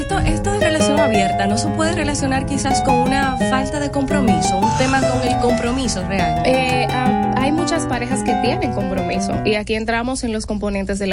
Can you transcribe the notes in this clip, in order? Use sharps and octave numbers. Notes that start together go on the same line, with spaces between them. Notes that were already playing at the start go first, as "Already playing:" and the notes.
Already playing: C#5
D#3
G#2
G#2
G#2 D#5
G#3 D#5
G#2 E5
D#3 F5
G#2
G#2
G#3
G#2
G#2
E3
G#2
G#3
D2 F#5
E3 G#5
G#3 G5
E3 G5
G#3 D#5
C#3
C#3
C#3
G3 E5
A#2 F#5
A#2 G5
A#2 A5
A#2
C4
E5
A#2
F#5
A#2
D#2 E5
D#2
D#2
D#2
D#2 F5
E3
D#2 G5
C#3
D4 G5
G#3
B2
B3
D4
B2
D4
G#3
C4 F#5
B2
B2
C4
B2 F5
G3
B2